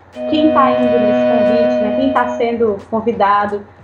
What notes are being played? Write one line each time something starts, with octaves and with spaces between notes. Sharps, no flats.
B3 D#5